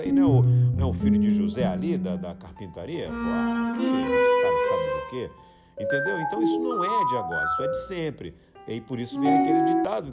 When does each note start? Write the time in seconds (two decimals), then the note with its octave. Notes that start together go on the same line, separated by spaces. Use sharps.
0.05 C#4
0.27 B2
0.73 F2
1.00 G#3
1.60 F#3
3.08 A#3
3.77 C4
4.06 B4
4.61 C5
5.77 C#5
5.90 G6
6.06 A5
6.22 G#5
6.36 E4
6.51 G#4
6.71 D#6
6.88 B5
7.15 F#5
7.32 F#6
7.43 E6
7.59 C5
9.11 C#4
9.25 F#4 D#5 F#5
9.45 E4